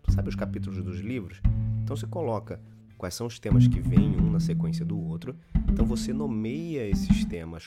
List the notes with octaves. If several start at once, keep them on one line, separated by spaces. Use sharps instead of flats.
G2
A2
B2
C3
C3
D3
E3
A3
G3
A3
G3
A3